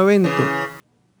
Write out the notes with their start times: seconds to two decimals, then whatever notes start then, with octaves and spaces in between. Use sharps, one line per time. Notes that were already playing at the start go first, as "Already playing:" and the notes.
0.24 C#3 E3